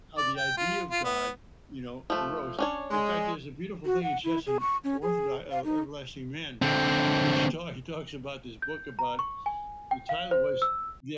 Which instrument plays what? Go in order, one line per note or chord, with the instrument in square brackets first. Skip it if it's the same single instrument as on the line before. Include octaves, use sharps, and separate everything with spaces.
[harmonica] D5
G5
F4
F4
B3
[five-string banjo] F3 A3
C#4 D4 C#5
[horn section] G#3
[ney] F#4
F#5
E4
G#4
C#6
C#4
G#4
F5
D#4
[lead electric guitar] D3 C4
[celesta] G6
A#5
C#6
G#5
G5
F5
C5
E6